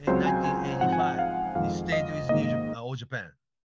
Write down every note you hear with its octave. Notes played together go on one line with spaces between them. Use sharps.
C#2 C#3 F#3 C4 C5
G#5
G#5
G#2 F3 C4 D#4 F#5
G#5
F#5
F5
F2 D#3 G#3 F5
D#5
G#2 D#3 A#3 D#5